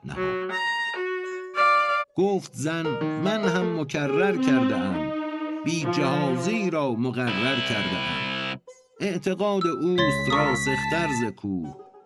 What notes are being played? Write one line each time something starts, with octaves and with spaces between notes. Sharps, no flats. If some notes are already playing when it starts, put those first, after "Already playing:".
F#3
A#5
F#4
D5 F5
A#4
D#3
E5
A#4
A3
G#4
C4
D#4
F3
C2 E4
E6
C#2 C#5 C6 A6 B6
F4 A4 A#4 C#6 D#6
A5